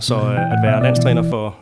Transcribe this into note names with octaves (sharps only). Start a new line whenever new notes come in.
B2
B2
E3 G5
A2 F#5
B2 E5
B2 D5
E3
E3